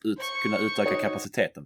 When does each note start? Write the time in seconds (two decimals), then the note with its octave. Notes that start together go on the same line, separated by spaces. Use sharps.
0.17 C5 C#6
0.86 D#4 F#4 C#5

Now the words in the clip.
ut, kunna utöka kapaciteten